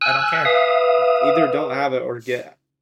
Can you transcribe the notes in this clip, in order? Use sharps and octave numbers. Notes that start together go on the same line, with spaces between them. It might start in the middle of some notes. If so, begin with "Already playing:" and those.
G#5 E6 F#6
B4 E5 F5 D#6